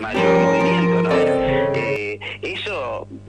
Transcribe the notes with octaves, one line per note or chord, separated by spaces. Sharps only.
F3 G3 C#4 G4 A#4
F3
C4 A4 D5 D#5
C#3